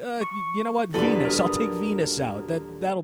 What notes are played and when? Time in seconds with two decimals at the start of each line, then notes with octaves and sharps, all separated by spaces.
0.21 C#6
0.94 D#1 E2 D3 F3 A4 B4 D5
1.25 F#3 A#4 D#6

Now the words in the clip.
uh, you know what, Venus, I'll take Venus out. That that'll